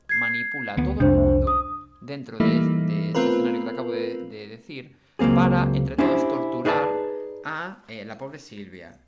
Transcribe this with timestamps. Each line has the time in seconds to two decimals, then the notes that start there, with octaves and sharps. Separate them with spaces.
0.09 G#6 C7
0.77 D2 B3
1.00 C2 F2 C3 D4 C5
1.47 D#6
2.40 E3 G3 A3 A#3 D#4 E4
3.15 A3 B3 C4 F4 A#4 B4
5.19 C#2 F#3 A#3 C4 G#4
5.98 C#4 D4 E4 G4 C5
6.65 D#4 G#4 B4 D5 A5